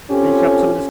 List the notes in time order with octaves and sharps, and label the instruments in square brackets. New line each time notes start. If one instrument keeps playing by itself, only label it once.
[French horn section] C4 C#4 F4 G4 A4